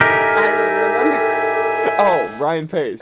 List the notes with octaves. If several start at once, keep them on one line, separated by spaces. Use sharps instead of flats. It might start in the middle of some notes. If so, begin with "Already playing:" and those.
A2 D#4 G4 A4 A#4 E5 G#5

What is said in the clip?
I don't even remember. Oh, Ryan Pace.